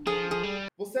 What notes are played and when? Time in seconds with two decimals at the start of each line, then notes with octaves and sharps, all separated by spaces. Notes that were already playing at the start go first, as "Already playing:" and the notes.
0.07 F3 G#4
0.31 G#4
0.43 G3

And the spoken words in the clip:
mundo. Você